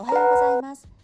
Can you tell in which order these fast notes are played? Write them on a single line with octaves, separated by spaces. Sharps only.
A#5 B4 F#5